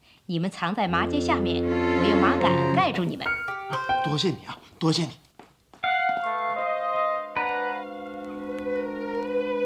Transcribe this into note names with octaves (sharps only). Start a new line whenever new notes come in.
F2
C#4 F4 A4
F#2 C#3 F3 F#3 C5 A#5
F6 C#7
G4
C5
G5
F5 F#5
A3 B4 C#6
C5 D#5
D4 B4 F#5 A#5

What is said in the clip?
你们藏在麻秸下面，我用麻杆盖住你们。啊，多谢你啊，多谢你。